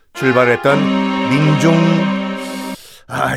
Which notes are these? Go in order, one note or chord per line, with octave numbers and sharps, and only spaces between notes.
F4 G4 G#4
G3 C4 D#4 C#5